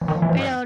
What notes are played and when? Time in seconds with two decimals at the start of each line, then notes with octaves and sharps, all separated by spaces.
0.01 E3
0.08 D#3
0.15 F3
0.22 E3
0.29 F3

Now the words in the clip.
pero Bueno.